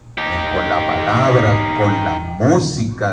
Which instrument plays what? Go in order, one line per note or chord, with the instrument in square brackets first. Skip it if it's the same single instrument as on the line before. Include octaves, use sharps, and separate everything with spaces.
[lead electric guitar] D#4 G4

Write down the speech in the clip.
con la palabra, con la música